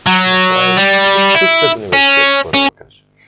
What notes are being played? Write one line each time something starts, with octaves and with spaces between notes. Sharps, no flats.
F#3
G3
E4
C#4
C#4